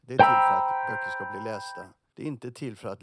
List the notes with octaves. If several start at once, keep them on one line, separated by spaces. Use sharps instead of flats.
C5 G5 A#5 B5 E6